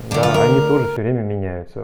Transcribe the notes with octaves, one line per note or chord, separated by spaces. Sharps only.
D2 D3 D4
F4
A#4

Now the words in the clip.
Да? Они тоже все время меняются.